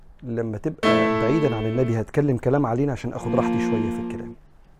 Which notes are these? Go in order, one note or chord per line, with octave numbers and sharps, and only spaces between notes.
A3 E4
F3 A#3